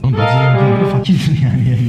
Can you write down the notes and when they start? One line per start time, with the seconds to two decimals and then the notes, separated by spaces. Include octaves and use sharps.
0.15 A4 A#4 D#5 F5
0.52 G3 G#3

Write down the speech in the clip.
Oğlum bodycilerin geneli fakirdir yani.